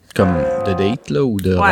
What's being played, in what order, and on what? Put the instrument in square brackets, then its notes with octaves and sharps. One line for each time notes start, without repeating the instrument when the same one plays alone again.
[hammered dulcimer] C#3 F3 B3 C4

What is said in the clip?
comme de date, là, ou de Ouais.